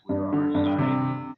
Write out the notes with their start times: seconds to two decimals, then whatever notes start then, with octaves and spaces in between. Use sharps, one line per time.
0.09 G2
0.33 D3
0.55 G2
0.78 C3